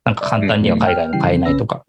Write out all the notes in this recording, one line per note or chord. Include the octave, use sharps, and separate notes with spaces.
D5 E5
F2 B2 F#3 A3
G5 F6
C#3 E3 G3 G5 C7
A#1 C#3 C#4 B4 E6 A#6